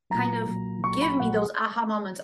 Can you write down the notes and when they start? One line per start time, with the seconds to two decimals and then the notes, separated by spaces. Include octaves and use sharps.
0.10 A#2 F#3 A#5
0.47 A#2 F#3
0.84 A#2 F#3 C#6
1.02 B5
1.20 A#2 F#3 F#5